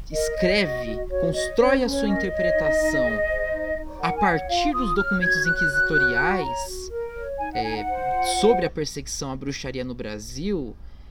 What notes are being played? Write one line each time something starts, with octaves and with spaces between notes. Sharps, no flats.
A#4 D#5
C#5
F#4
F#4
F#4 C#5
C#5 D#5
C#4 C#5
C#4
C#5
A#4 D#5
C#5
D#4
D#4
G#4
C5
D#4
D#4
A#4 F#5
G#5
C#5
F#5
F4 F5
F4 D#6
C#5 F6
F#4 G#6
C#5 F#6
F#4
C#5
F#4
C#5 A#5
F#4
A#4
C#5
D#4 G#5
F#5
D#4 G#5
F#5
C5
F4
C5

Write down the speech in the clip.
escreve, constrói a sua interpretação a partir dos documentos inquisitoriais é, sobre a perseguição à bruxaria no Brasil,